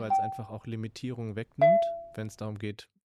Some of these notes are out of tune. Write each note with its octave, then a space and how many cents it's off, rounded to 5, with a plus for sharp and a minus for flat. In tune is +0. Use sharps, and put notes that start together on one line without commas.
G5 -20
E5 +35